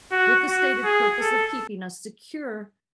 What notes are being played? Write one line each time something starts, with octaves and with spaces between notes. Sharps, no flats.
F#4
F#4
G#4
A4